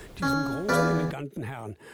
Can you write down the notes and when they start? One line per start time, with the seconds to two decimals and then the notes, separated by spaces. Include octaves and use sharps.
0.22 C#4
0.69 E2 B4 D5 F5